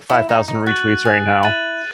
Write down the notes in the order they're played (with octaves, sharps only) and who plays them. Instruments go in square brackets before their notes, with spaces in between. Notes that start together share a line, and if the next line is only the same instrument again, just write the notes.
[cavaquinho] E4
D#4
D#4
[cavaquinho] F#4 [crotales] F#6 A6 D#7 F#7
[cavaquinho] G#4
[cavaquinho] E4 [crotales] F#6 A6 D#7 F#7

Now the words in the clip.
five thousand retweets right now,